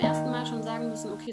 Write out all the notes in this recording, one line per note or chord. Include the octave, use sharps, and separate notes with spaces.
D#3 A#3 D#4